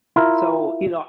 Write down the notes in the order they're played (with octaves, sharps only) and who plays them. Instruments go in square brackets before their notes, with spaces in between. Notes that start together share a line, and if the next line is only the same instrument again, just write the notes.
[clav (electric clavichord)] E4 F4 A#4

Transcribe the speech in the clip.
So, you know,